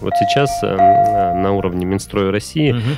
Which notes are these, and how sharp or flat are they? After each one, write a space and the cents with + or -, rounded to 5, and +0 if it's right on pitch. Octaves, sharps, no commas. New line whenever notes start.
F5 -10
F5 -10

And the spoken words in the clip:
Вот сейчас эм, на уровне Минстроя России угу.